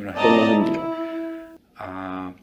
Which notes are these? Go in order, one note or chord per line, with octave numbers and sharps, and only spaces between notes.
C4 D5 D#5 A5 A#5
E4